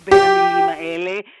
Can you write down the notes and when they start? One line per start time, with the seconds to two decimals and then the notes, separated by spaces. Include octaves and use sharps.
0.11 G4